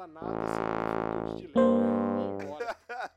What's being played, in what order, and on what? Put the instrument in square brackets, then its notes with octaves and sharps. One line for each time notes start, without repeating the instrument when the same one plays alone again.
[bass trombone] A1
[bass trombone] G2 [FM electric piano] A#3 C5